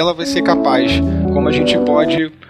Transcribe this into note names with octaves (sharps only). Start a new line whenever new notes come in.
C#4
A3
E4
C#4
E2
G3
F#4
B3
D4
B3
E4